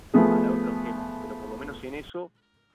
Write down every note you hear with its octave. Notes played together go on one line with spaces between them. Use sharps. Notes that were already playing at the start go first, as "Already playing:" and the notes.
F3 A3 B3 G#4